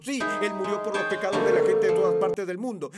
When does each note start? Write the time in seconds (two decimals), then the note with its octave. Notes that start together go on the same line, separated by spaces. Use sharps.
0.20 D#4 E4 G#4
0.64 G#3
0.94 G#4 C#5 G5 A5
1.10 G#3
1.32 D3 F#3 G3 A3 A#3 C4
1.89 F3